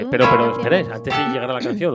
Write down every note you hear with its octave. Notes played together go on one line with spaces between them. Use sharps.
A#2 C#4 E4 F4 C#5 E5
G4 A4 F#5 A5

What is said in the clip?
Edu? pero ¿Qué pero esperéis, antes de llegar a la canción,